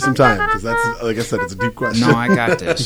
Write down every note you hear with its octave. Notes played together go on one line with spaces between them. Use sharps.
G4
G#4
G#4
A4
A#4
B4
B4
C5
C5
C5
B4